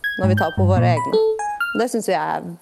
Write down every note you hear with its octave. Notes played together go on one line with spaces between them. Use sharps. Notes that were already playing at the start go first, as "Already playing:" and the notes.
G#6
G#2
G6
G2
A#2
B5
A4
G#5
F6